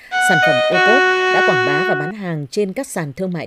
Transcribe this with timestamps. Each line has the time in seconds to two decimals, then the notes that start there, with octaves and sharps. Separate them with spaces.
0.12 F#5
0.43 D#5
0.74 F#4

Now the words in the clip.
Sản phẩm ô cốp đã quảng bá và bán hàng trên các sàn thương mại